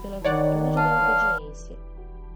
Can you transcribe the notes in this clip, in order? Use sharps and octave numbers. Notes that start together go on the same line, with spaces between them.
D#3 C#5 D5 F#5
F5 A5